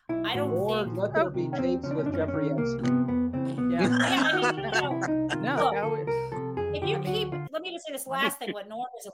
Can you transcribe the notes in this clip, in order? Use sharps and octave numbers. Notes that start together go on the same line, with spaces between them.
B1 E4
A2 E3 F#4
C2
A#2 F3
C#2
C3 D#3
C#4
E2 C4
C#3 F3 C#4
D4
C#4
F#2 D4
C#4
D4
C#4
D#3
C2 A#3
C3 F3 B3
F2 B3
C#3 E3 C4
B1 B3
A#2 F3 B3
D#2 C4
D#3 F#4
C#2 G4
F#4
C3 F3
E4
C2 D#4
C3 D#3 F4
D#2 A#4
A#4
D3 F3 A4
C2 A#4
C3 F3 A4
F2 G#4
D3 F3 G4
D2 F#4
D3 F4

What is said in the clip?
I don't Lord, think. let there be tapes with Jeffrey Epstein. yeah. Yeah, I mean, you know, No, Look, that was, if you I mean- keep let me just say this last thing what norm is